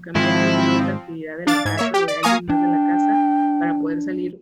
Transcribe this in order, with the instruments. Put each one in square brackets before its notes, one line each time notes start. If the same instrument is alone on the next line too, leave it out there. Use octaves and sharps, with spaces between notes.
[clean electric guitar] G#2 D#3 G#3 [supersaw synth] F3 C4 [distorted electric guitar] E4
[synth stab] D4 F5 D6 A6
G#2 G#6
A#3 C#5 E5
G4
D5
A#3 F5 G#5 A#5 C#6 D#6
[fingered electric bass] D4 [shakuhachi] G5